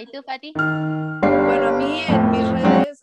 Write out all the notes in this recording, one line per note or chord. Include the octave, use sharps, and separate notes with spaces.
D#3 F6
G1 G3 D4 F5 C7
F2 A2 F3 C5
F#3 G#3 C4 D4 F4 F#4